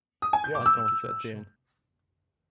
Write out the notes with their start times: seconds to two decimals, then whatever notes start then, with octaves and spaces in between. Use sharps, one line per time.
0.22 D#6
0.33 G#5
0.44 G6
0.55 D6
0.66 E6